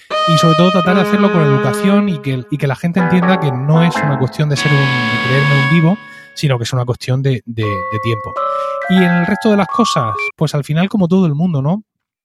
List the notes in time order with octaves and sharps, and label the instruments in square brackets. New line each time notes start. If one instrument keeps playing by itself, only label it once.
[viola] D#5
G#3
[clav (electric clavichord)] G3 B3 B4 G#5
C#4 F#4 G4 A4 D5 G#5
B3 F4 A4
G#2 A3 C4 C5 G#5
[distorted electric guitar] D2 B3 [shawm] C#5
[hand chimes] C5 C#6 B6
C#5 D5 C6 D6 E6
F5 G6 B6
G5 A5 F6 G#6
C#6 D6
G#4 D7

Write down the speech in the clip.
y sobre todo tratar de hacerlo con educación y que, y que la gente entienda que no es una cuestión de ser un, de creerme un divo, sino que es una cuestión de, de, de tiempo. Y en el resto de las cosas, pues al final como todo el mundo, ¿no?